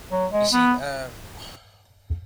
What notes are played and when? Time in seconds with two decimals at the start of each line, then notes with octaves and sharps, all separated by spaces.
0.12 F#3
0.31 G#3
0.53 B3